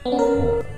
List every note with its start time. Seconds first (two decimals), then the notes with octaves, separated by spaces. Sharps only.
0.05 B3
0.12 C#4
0.19 A#4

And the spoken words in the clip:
嗯，